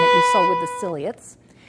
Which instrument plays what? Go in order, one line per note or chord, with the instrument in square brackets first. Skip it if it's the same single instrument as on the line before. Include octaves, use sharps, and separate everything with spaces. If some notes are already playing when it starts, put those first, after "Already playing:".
Already playing: [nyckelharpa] B4